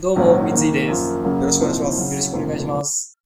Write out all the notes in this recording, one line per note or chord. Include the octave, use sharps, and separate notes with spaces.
A#1 G#2 D#3 F#3 C#4
D#2 D#3 A#3
F#2 F3 A#3 F4
F#2 C#3 F#3 A#3
C2 A#2 F3 C4 D#4
C#3 F#3 C#4
F1 F2 D#3 A#3 F4